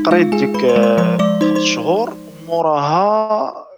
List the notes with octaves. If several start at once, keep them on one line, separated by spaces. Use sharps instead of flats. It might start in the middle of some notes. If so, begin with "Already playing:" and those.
Already playing: G#3 D#4
G#3 F4 F5
G#3 G#4 G#5
G#3 B4 B5
C5 C6
G#3
C5 C6
F3 C5 C6
G#3 D5 D6
D#4 C5 C6
C5 C6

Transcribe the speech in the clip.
قريت ديك آه، خمس شهور موراها